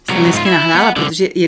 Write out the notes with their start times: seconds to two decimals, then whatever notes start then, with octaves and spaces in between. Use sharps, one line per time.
0.09 C2 F#3
0.33 G#2 F4
0.46 E4
0.75 B3 F#5
0.96 C2 D3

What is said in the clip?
Jste mi hezky nahrála, protože